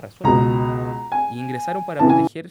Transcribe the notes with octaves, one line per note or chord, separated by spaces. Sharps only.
C#2 B2 A#5
G#5
C#3 E3 A5
G#5